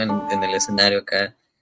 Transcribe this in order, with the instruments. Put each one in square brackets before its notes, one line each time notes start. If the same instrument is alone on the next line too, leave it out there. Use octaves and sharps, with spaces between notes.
[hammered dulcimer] D4